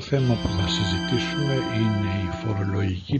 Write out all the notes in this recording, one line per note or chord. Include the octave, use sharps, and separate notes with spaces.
C#2 F3 E4 G5 G6